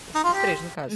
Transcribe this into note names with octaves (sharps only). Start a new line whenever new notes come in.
D#4
F4
G4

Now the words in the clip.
Os, os três, no caso.